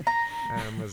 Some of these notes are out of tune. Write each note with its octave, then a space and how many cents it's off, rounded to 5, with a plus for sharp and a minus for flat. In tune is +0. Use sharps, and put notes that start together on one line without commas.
A#5 +0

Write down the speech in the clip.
é, mas